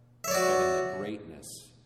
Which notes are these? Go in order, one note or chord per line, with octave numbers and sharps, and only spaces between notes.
F#4 C#5 D5 E5